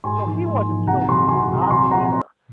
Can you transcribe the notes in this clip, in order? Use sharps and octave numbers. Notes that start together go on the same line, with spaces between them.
G#2 G#5 C6
F3 A#3 D#4
G#2
F3 A#3 D#4
C2 F#5 A#5
C3 F#3 G#5 C6
C2 G#5 C6
C3 F#3
A#5
C2 G#5 C6
A#2 F3 C4 F#5 A#5